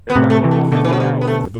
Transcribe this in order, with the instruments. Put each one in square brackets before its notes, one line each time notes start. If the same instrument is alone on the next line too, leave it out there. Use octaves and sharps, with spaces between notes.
[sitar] B3
[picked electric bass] A2 C3
[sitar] A3
[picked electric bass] C3 E3
[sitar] A3
[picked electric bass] B2 D3 [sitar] A3
[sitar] E3
F#3
G3
B3
A3